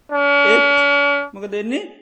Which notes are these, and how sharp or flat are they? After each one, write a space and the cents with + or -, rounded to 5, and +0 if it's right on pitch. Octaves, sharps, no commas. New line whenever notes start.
C#4 +45